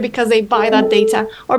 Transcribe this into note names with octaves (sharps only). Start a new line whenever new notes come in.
A4
D#5
C4
A4